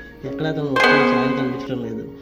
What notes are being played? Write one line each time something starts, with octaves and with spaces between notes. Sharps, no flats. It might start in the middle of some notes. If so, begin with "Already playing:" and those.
B3 G#4 C5